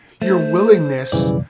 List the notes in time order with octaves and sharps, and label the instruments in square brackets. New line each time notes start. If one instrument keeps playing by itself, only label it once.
[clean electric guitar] A3 [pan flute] C5
[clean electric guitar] B1 F2 D5 [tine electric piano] C#3 E3 G3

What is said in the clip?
your willingness